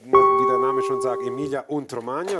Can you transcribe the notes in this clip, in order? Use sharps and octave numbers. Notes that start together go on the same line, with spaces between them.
G4 C#6